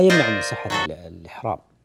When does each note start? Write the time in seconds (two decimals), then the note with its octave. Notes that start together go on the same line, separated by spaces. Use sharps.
0.10 F4 A#4 C5 D5 D#5
0.70 F#3 F#4 A4